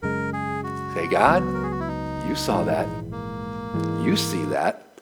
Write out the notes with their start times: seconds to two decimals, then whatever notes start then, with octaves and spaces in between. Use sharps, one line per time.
0.02 F#2 C#3 G#3 A#4
0.33 G#4
0.64 F#4
1.26 C#2 C#3 F#3 B3
1.54 A#4
1.63 G#4
1.71 F#4
1.80 E4
1.88 D#4
2.50 A#1 G#2 E3 G#3
3.11 A#3
3.74 G#2 E3 G#3